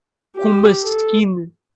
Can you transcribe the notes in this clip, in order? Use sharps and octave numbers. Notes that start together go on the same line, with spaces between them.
G4
A4